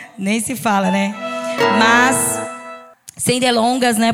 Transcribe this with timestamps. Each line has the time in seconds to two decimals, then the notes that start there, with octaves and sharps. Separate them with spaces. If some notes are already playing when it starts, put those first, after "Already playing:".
0.83 A5
1.15 B3 E5
1.58 A2 A#4 C#5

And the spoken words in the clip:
nem se fala, né? Mas sem delongas, né?